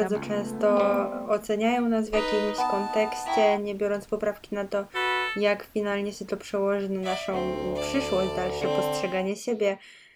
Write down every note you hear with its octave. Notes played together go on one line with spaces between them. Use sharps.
C#2 A3 B3
G3 C4
D#4 B4 D#5
B3 A5
E4 G5 A#5 C#6
F#4 A4 B4 B5
D5 E5
D2 C4
D5 A5
D3 C4